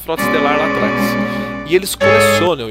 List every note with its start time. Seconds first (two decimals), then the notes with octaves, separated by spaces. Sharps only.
0.17 B2 G#3 C#4 D5
2.01 G#2 G#4 A4 C#5